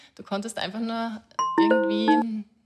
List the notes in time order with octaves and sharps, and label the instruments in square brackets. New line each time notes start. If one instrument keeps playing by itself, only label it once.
[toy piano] C6
E4
C5
D#4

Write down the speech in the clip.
Du konntest einfach nur irgendwie